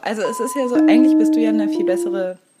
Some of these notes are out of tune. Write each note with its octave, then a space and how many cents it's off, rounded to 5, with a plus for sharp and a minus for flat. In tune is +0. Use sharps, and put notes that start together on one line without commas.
B5 +35
D#4 +0
F4 -15